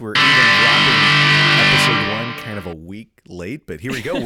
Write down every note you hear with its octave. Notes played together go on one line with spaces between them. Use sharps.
D3 G3